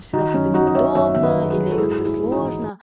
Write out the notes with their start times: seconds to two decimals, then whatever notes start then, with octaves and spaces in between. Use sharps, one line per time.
0.13 D#3 D#4 F#4
0.34 F#2 C#4
0.54 F#3 D#4 F#4
0.67 D#5
0.75 F#3 C#5 E5
0.95 F#2 C#5 E5
1.15 D#3 E5
1.23 B4 D#5
1.36 F#3
1.50 G#4 B4
1.57 F#3
1.71 A4
1.78 G#2 E4 G#4
1.98 G#2
2.05 E4 G#4
2.18 G#2
2.32 D#4 F#4
2.39 E3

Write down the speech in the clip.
всегда как-то неудобно или как-то сложно.